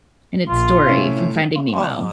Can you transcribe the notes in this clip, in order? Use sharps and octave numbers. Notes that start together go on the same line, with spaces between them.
A#1 F4
C3 C#4 E4 F5